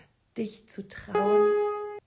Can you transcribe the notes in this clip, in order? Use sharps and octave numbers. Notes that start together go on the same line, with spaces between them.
G#4